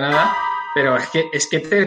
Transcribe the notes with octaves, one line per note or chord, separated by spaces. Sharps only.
A#5 B5 D6 D#6 G6 B6